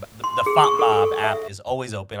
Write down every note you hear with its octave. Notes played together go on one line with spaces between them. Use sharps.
C6
G#4
C#6
A4
A4
E5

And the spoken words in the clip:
The, the Mob app is always open.